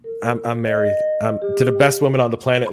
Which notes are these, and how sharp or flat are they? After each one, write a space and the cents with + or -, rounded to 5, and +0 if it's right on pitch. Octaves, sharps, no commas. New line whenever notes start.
A#4 -35
D#5 -15
G4 +25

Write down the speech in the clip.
I'm I'm married. Um to the best woman on the planet.